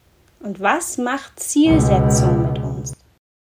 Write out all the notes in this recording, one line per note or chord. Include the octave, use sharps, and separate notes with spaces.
C#2 B2